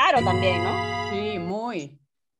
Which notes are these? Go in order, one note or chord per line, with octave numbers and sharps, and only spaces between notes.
G2 A#2 E3 A#3 F#4 G#4 F5 B5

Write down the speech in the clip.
raro también, ¿no? Sí, muy.